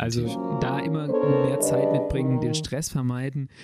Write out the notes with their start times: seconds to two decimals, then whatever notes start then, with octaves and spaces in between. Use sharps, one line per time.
0.24 F3 F#3 A#3 C#4
1.08 B3 D4 A4 A#4 C5 C#5
1.59 C#3 G3 D4 B4 D5 D#5
2.15 D#3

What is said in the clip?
Also da immer mehr Zeit mitbringen, den Stress vermeiden.